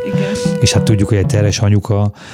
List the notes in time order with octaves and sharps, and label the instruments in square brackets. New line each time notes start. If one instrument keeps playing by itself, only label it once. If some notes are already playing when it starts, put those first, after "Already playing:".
Already playing: [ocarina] B4
[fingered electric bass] D3 F#3
E3 G3
D3 F#3
C#3 E3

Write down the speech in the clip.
Igen. És hát tudjuk, hogy egy teres anyuka